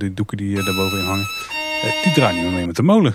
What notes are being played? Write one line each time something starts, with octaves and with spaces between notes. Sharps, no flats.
E6
D#4 A#5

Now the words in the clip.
Die doeken die daar bovenin hangen. die draait niet meer mee met de molen.